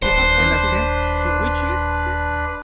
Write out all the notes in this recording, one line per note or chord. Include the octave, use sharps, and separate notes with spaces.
D#1 D4 B4 C5